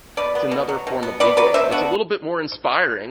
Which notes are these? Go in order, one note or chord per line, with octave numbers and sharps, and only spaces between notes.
B2 B4 D5
B3
B2
F#3
B2
B3
B2 B4 D5
F#3 B4 D5
B2 C5 E5
B3 D4 F#4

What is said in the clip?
It's another form of legalism. It's a little bit more inspiring.